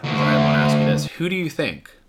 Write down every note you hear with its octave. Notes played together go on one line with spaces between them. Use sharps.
D2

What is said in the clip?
because I want to ask you this, who do you think